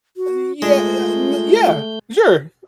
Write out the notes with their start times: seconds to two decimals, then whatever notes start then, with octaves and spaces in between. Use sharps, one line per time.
0.17 F#4
0.62 G#3 A3 F4 G6